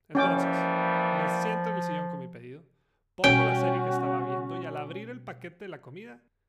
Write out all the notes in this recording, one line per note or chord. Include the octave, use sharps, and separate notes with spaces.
E3 F3 G3 A#3 C#4 G5 D6
B2 G3 C#4 F#4 G5